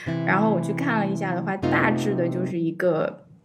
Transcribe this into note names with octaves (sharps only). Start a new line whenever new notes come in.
C3 E3 E4
F#2 C3 A3 B3 D#4 F4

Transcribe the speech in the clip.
然后我去看了一下的话，大致的就是一个。